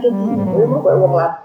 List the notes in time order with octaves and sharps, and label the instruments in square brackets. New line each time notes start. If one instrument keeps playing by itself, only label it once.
[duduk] G3
A#3
G3
F#3
E3
D3
C#3
C#3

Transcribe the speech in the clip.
kayak gini, mau kayak uang lat,